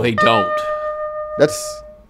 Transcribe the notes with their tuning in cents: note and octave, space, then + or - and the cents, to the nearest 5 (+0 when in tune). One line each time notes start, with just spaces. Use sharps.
D#5 -40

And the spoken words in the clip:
they don't. That's